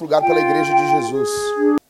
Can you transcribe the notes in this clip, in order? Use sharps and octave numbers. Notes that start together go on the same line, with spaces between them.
G#5
F4 G5
F4
G#4
D4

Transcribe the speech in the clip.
lugar, pela igreja de Jesus.